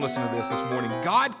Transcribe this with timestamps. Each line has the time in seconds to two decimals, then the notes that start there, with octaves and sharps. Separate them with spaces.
0.01 B3 E5 F#5
0.16 C4 C#5 A#5 D6
0.37 G5 E6
0.50 C4 G4 A#4 F5 C6 D#6
0.71 G5 C#6 G#6
0.90 E4 C5 E5 G#5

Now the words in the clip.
listen to this this morning? God